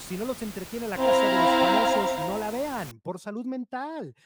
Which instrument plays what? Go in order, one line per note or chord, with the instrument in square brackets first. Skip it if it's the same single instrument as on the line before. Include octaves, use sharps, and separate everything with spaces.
[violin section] C4 E4 F5 A#5